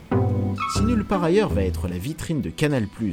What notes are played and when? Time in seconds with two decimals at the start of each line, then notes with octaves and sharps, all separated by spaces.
0.11 G2 A#2 G3 B3 C4
0.58 C#6 D#6 E6
0.75 C2 G2 E6
1.14 D4
1.50 E2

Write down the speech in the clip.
Si nulle part ailleurs va être la vitrine de Canal⁇